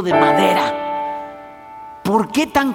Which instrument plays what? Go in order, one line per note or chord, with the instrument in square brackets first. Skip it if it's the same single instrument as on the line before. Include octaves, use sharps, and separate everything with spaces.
[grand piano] D4 E4 A4 G5